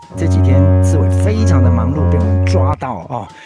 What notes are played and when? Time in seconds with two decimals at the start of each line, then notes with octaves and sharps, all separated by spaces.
0.14 F#2
1.33 F#2
1.64 F2
1.94 F2
2.23 F#2